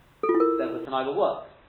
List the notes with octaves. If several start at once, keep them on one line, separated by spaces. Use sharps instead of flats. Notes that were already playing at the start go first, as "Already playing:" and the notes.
A4
F4
E4
A#4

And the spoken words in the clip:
Therefore tonight will work.